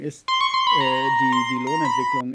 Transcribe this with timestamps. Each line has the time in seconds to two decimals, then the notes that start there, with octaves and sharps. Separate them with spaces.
0.28 C6
0.41 C#6
0.54 C6
0.67 B5
0.80 A#5
1.32 C6
1.67 A#5
1.85 B5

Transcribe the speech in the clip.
ist, äh, die, die Lohnentwicklung